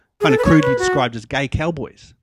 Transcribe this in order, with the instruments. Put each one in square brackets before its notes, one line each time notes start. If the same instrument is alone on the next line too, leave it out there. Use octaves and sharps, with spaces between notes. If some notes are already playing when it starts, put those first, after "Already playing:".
[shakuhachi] G#4
A4
B4
C#5
B4
F#4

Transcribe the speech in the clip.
kind of crudely described as gay cowboys.